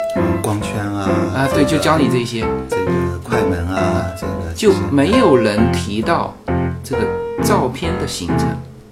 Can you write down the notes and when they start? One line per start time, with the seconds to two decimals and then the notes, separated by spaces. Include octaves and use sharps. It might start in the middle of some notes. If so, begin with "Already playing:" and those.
Already playing: E5
0.16 G2 F3 C4 E4
0.61 G1
1.06 G2 F3 C4 E4
1.45 C5
1.51 C2 D5
1.96 C3 F3
2.42 C2 A4
2.72 A#4
2.87 C3 F3
3.32 G1 A4
3.77 G2 F3 E5
4.22 G1
4.67 G2 F3
5.12 G1 C5
5.58 F2 C3 F3
6.02 G1
6.48 F2 C3 F3
6.93 F1 A#4
7.38 E2 C3 E3 A3
7.83 F1
8.28 E2 C3 E3 A3